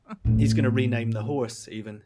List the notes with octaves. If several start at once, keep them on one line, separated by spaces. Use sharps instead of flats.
A2 A3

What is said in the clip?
He's going to rename the horse, even.